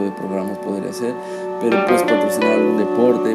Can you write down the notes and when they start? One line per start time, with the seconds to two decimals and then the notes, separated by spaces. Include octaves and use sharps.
1.72 G3
1.88 F3
2.08 D4
2.42 B4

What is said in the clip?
de programas podría ser, pero puedes patrocinar algún deporte,